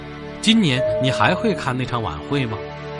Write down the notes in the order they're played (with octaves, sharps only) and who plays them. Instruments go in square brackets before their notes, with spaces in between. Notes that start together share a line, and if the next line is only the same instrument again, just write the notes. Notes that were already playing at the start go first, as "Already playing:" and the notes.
[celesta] D#5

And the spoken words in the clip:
今年你还会看那场晚会吗？